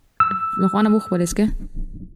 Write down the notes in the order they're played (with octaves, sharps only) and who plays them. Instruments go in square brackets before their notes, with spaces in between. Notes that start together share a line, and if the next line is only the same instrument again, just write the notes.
[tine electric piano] E6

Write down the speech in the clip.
Nach einer Woche war das, gell?